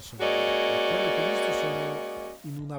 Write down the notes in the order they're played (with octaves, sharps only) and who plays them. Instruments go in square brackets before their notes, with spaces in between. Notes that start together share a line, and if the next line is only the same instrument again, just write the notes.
[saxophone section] G#3 A#3 C#4 F#4 D5 D#5